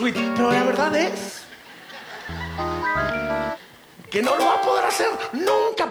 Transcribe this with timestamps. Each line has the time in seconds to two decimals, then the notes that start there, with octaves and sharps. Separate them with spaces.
0.15 G3 A#3 A#4 C#5
0.51 G3 G#4 F#5 G5
2.29 E2
2.58 G#3 D#4 F4 G5 A5
2.82 B5 G6 B6
2.95 C#2 G2 E5 D#6 F6 G#6
3.11 D2 A#3 F6 D7
3.29 D4 E4
4.23 F4 G#4 E5 C#6
4.39 E4 G4 C5 F5
5.47 G#4 C5 D#5 A#5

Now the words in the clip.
Witt, pero la verdad es que no lo va a poder hacer nunca